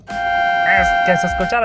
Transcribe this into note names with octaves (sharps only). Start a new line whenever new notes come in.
F5 G5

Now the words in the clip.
Es que se escuchara